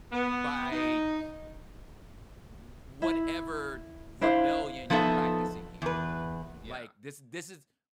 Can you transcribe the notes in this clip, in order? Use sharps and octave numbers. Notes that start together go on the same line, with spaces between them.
B3
D#4
E4
D4 E4 C5 F5
F3 B3 D#4 A4 E5
E2 B4